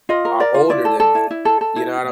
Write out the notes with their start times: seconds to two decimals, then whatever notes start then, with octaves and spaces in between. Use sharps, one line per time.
0.09 F4 D#5
0.25 A#4
0.40 A#4 D5
0.55 F4
0.70 E4 D5
0.85 A4
1.00 A4
1.15 E4
1.31 E4
1.45 A4
1.61 A4
1.76 E4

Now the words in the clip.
are older than me. You know what mm-hmm.